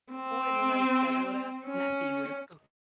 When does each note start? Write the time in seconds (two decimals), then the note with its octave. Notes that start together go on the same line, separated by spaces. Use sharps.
0.13 C4
1.66 C#4